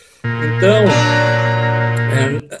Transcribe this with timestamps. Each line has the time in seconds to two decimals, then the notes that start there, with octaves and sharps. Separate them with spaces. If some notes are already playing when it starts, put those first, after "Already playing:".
0.24 A#2
0.86 F#3 D4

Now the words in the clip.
Então, é,